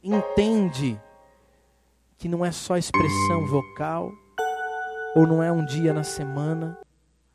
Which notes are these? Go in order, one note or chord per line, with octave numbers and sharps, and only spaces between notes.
G#4 C5 C#5 D#5 G5 A#5
G2 C6 C#7
A4 F#5 F#6
G4 G5